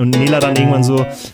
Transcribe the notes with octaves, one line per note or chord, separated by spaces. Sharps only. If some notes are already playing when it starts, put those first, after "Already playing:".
E3 A3
E3 A3
C#3 F#3
B2
C#3